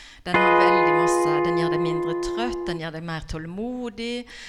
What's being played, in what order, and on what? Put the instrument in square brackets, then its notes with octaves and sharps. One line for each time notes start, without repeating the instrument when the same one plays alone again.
[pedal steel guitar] F4 G#4 B4 D#5